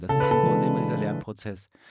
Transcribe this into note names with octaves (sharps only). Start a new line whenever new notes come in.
C#3 A4
B4
A4
E3 G#3 D4